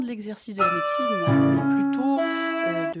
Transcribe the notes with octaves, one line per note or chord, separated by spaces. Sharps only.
D5 E6 F6 D#7
A2 C#3 E3
C#4
E4